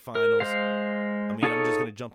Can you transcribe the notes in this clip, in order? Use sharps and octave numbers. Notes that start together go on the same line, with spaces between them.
A#4
G#3 C5 F5
D#4 F4 G#4 A4 C#5